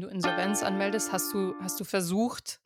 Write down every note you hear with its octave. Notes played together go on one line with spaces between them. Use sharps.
D4 F4 A4 G5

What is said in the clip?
du Insolvenz anmeldest, hast du, hast du versucht,